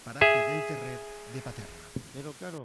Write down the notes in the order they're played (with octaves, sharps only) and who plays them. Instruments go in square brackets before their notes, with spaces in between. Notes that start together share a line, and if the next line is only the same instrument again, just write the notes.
[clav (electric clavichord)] G#4 E5